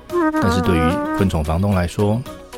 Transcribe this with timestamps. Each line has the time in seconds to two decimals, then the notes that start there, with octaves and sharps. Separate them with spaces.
0.12 F4
0.22 D#4
0.32 D#4
0.43 A#3
0.54 B3
0.63 A#3
0.74 B3
0.90 D4
1.06 D#4